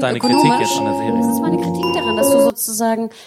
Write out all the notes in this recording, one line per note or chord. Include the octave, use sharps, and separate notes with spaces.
G#5
F4 A#5
C#4
A#3
F3
F4 B5
C#4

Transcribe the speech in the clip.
deine Kritik ökonomisch. jetzt an der Serie? Das ist meine Kritik daran, dass du sozusagen,